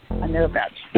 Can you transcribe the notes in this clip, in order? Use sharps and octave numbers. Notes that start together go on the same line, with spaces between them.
F1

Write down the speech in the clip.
I know about it.